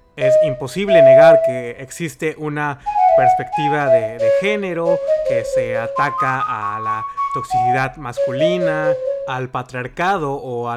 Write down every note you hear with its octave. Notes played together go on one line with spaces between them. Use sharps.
D#5
E5
G#5
F#5
E5
F#5
G#5
E5
C#5
C#5
D#5
C5
C#5
C5
C#5
C6
D#6
D#6
C#6
C#6
C#6
F#5
C#5
D#5
C#5
C5
C#5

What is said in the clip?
Es imposible negar que existe una perspectiva de, de, género que se ataca a la toxicidad masculina, al patriarcado o a